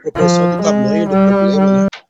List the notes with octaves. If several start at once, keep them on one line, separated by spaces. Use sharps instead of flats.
F3
G#3
G3
G3